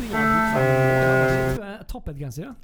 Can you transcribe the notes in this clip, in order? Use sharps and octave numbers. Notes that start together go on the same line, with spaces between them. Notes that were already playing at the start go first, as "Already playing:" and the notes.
A3
C3